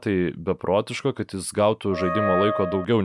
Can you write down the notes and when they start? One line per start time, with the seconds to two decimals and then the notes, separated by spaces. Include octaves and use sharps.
1.91 C#5 D#5